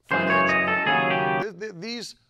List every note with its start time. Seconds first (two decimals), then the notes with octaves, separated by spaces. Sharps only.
0.11 F#2 C#3 E3 G#3 C5
0.30 C#5
0.49 D#5
0.68 A4
0.86 D#2 C#3 F#3 G#4
1.10 G4